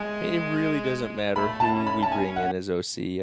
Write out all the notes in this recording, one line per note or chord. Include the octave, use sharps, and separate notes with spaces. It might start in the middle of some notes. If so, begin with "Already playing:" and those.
Already playing: G#3 G#5
A3 B5
A5
C#4
B5
A5
G#5
F#5